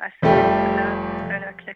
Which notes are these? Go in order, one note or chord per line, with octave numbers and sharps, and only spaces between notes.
F1 F3 G3 A3 G4